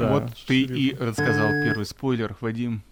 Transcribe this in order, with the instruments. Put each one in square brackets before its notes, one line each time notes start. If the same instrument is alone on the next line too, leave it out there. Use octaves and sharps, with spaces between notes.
[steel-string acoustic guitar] D3 [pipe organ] G#6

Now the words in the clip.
Да. Вот ты шерифа. и рассказал первый спойлер, Вадим.